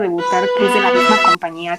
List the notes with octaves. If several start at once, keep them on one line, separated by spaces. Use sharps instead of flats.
B4
B3
E5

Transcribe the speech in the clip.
debutar, que es de la misma compañía